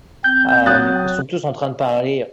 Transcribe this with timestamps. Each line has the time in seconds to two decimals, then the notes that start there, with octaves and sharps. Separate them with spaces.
0.24 C4 G6
0.66 F#3 D#6 F#6 A6